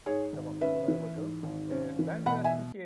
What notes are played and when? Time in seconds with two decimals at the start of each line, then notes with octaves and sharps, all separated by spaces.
0.06 G#2 G#4 C#5
0.33 G#1
0.61 C#4 B4 E5
0.88 E3
1.16 G#2
1.43 G#1
1.71 C#4
1.99 E3
2.26 B2 F#5 B5
2.44 E5 G#5